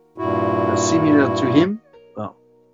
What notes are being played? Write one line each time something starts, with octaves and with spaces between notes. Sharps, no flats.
G2 A#2 E4 F#4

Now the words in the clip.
that's similar to him,